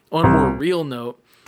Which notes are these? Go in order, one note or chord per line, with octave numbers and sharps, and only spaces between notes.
C2